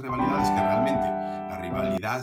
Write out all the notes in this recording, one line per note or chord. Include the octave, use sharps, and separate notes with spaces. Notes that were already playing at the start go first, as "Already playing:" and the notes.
C6
E3 G3 D4 G5 B5
F#5 A5
E5 G5
F#5
B2 G3 C4 E5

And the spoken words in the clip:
rivalidades que realmente la rivalidad